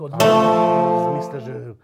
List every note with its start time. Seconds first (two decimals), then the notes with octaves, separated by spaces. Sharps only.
0.20 F3 A3